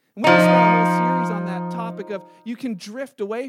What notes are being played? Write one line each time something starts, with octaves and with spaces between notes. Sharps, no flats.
F3 D#4